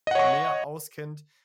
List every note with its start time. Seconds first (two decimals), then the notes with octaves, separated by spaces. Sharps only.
0.07 D#5
0.11 F#5
0.15 C#5
0.19 C#6